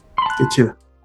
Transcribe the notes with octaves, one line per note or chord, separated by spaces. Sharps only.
A5 B5 C6 F#6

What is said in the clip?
Qué chido.